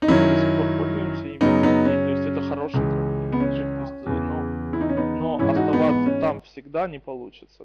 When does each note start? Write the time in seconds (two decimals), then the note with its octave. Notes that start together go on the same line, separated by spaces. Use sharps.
0.02 D#4
0.08 F#2 D#3 F#3 C#4 E4
1.41 F#2 C#3 F#3 B3 D#4
1.63 B3 D#4
1.85 C#4
2.74 C#2 C#3 E3
3.32 B3
3.40 C#4
4.06 E2 C#3 E3
4.73 E4
4.81 D#4
4.89 C#4
4.97 B3 D#4
5.39 G#2 E3 C#4 E4
5.56 D#4 F#4
5.73 B3 D#4
5.89 B3
6.06 C#4